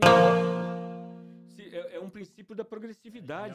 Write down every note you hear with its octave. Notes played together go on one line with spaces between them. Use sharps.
F3 A#3